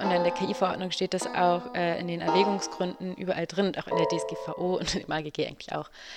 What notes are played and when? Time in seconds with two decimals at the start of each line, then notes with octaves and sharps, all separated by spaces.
0.03 B3 C#4 C5 A5
1.21 B3
2.27 E3 C4 G#4 A#4
3.91 A4 C5 C#5 E5 A#5 B5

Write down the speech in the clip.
Und in der KI-Verordnung steht das auch äh, in den Erwägungsgründen überall drin und auch in der DSGVO und im AGG eigentlich auch,